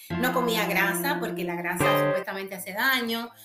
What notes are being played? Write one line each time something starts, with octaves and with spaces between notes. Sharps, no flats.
F3 E4 F4
D3 G4 C5 C#5 D#5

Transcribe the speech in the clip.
No comía grasa porque la grasa supuestamente hace daño.